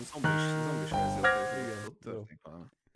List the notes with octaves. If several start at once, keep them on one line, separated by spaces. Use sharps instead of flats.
D#3 A#4 F#6
G1 G5
C5 F#5 D6 F6 G#6 A#6